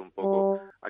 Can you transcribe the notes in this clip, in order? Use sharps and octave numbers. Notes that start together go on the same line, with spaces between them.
G3